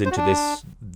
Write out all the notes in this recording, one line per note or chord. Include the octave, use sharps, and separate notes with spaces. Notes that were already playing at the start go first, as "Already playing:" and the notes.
C5
F#4
D4